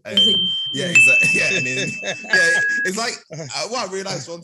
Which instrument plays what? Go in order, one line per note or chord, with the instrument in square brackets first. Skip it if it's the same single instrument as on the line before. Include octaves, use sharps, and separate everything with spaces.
[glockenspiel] G7
E7
G#6